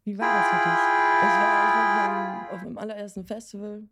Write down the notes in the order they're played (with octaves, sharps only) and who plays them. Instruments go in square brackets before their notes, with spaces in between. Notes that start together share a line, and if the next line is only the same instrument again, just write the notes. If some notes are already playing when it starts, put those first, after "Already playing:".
[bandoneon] E4 F4 G#4 G5 B5